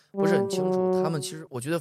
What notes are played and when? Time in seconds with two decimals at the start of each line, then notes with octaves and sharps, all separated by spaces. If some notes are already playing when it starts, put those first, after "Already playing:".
0.17 G3
0.53 F#3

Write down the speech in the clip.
不是很清楚，他们其实我觉得